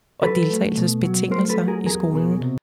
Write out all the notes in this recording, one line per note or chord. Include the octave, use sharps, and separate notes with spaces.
F#3 A4 B4
A3
B2
F#3
A3 A#4 C5
A4 B4
F#3
G#4 A#4
E2 G#4 A#4
B2
C3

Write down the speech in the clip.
og deltagelsesbetingelser i skolen.